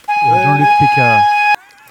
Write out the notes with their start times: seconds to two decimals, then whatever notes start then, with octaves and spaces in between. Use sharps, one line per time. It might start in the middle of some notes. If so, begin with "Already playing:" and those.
0.08 G#5
0.61 G#5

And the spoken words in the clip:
Euh, Euh, Jean-Luc Pécard.